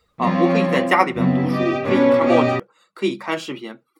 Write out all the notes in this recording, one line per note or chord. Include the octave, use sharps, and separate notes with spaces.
F3 G3 C4 F4 C#5
F#2 C#3 B3 C4 E4
G4 D#5
B2 C#4 D4 B4 C#5
B2 G4 D#5